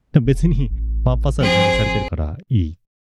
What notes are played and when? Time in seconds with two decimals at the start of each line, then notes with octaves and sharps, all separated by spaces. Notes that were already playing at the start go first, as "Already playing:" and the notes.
0.25 E1
0.70 A1
1.41 F3 C4 G#4
1.73 G#1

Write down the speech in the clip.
でも別にワンパスワード登録されてるからいいっ